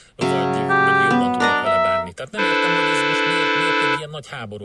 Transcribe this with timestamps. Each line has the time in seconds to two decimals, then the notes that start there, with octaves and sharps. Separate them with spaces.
0.21 C#3 F#3 E5
0.70 G4
1.11 B3
1.40 D4 A#4 D#5 A#5
1.65 E5
2.37 D4 E4 A4 B4 C5